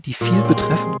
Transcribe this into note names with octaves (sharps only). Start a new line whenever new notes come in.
A#2
C#4
C4
G#3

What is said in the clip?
die viel betreffen